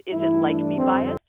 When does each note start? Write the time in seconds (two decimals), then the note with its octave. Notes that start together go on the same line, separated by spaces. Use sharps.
0.11 G2 E3 A3 E4
0.44 D4
0.76 F2 D3 G3 C4